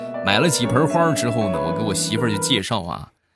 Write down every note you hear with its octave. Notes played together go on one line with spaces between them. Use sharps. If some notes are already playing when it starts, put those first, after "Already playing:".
Already playing: C#2 B2 A#3 F#4 E5
D5
B4
A#4
F#2 C#3 F#3 A#3 D4 C#5
E5
E5
E5
C#5
B4
G1 F#2 E3 A#3 D4
A#4
B4